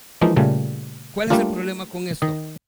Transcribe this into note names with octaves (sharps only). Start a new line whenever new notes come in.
E3 F3 G#3 A#3 D#4
A#2 C#3 G3 A3
G3 A3 A#3 D4 F4
D#3 D#5